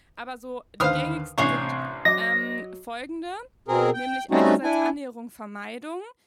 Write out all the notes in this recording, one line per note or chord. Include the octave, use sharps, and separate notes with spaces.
D#2 D3 B4 C5 F5 D#6 F6
A1 C3 D4 C5 C#5 G#5 C7
F#3 D#5 D6 A#6
B2 C4 G#4 A#4
G5
G3 A3 C4 C#4 D#4 F#4
D4 E4 G#5